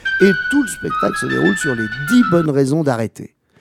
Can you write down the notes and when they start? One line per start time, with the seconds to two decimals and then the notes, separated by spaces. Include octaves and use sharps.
0.05 G6
0.20 F#6
0.90 D#6
0.99 E6
1.13 G#6
1.29 A6
1.45 A6
1.61 F#6
1.92 F#6
2.07 F6
2.23 E6